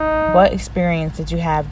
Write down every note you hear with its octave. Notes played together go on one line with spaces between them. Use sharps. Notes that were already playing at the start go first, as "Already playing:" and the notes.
Already playing: D#4